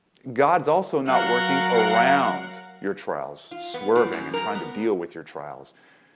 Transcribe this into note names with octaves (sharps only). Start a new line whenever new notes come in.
F#3 A#4 F5 F#5 F#6
F4
B3
A2
F#2
A#4
B3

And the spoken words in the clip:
God's also not working around your trials, swerving and trying to deal with your trials.